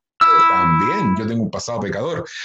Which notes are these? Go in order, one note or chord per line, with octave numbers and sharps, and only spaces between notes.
E4 E6